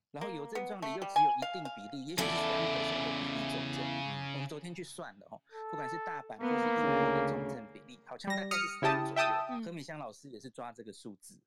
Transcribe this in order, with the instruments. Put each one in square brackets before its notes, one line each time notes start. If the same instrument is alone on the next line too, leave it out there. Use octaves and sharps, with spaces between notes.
[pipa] A#3
B3
A3
G3
G#5
F5
F5
[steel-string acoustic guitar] E2 E4 A4 [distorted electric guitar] C#3 D5
[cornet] A4
[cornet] A#3 [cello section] B3
[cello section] D2 C#3
[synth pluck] G3 A#6
D#6 F6 C#7
C#3 E4 G4 G5 A5 D#6
E5 G5 A5 D#6 E6